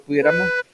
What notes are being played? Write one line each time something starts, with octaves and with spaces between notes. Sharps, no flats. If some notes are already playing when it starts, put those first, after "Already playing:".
B4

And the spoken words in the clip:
pudiéramos